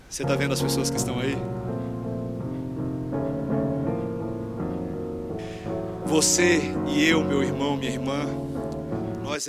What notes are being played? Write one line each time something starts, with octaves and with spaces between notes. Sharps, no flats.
C#2 C#3 F3 A#3 C#4
C#2 C#3 F3 A#3 C#4
C2 A#2 F#3
C2 A#2 F#3
A#2 F3 A3 C4
A#2 F3 A3 C4
F2 C3 D#3
F2 C3 D#3
F1 D#2 C#3 A3 C#4
F1 D#2 C#3 A3 C#4
A2 F3 A#3
A2 F3 A#3
F2 D#3 F#3 A#3
F2 D#3 F#3 A#3
A1 A2 F#3 A3
A1 A2 F#3 A3
F#2 D#3 F#3
F#2 D#3 F#3
F#1 F#2 D#3 F#3
F#1 F#2 D#3 F#3
C#3 A3 C4
C#3 A3 C4
D#2 C#3 A3 C#4 F4
D#2 C#3 A3 C#4 F4
A#1 A2 F#3